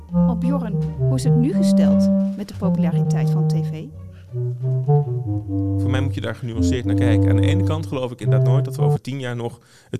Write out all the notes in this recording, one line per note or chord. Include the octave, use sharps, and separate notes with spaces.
F3
F3
D#3
C3
D#3
G3
F3
F3
D#3
D#3
B2
C3
D3
B2
G#2
G2
F2
G2
C3
D3